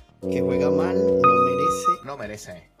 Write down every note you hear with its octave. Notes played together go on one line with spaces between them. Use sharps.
F#2 B4
D#6